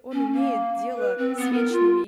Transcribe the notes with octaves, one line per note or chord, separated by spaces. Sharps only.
C#4
A#3
B4
C4
B3
A#4
F4